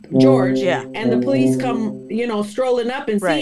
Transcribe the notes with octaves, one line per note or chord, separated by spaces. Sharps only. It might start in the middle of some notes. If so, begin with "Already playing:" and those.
C3
B2
C3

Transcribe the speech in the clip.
George. Yeah. and the police come, you know, strolling up and Right.